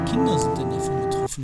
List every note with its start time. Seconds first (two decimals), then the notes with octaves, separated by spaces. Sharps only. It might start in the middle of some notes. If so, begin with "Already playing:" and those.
Already playing: F2 C#3 E3
0.16 A4
0.56 G4